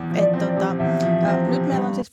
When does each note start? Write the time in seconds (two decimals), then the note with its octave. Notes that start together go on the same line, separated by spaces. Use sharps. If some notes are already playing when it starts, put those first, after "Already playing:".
Already playing: E2
0.10 F3
0.17 D5
0.33 C4
0.48 D5
0.57 C3
0.79 E2 E5
1.02 F3
1.25 C4
1.48 C3
1.71 G2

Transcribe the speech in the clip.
Et tota, ä, nyt meillä on siis